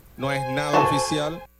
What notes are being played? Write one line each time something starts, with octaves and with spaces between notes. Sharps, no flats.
C5 G#5
F#4 A4 A5